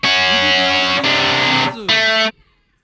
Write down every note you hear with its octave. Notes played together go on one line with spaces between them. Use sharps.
C#4 F#4
C3 D4
A3